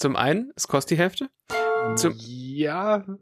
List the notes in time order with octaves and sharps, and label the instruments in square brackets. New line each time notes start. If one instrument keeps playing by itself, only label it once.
[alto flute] A4 [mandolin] F5 C#6 F6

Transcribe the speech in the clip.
Zum einen, es kostet die Hälfte. Zum, ja.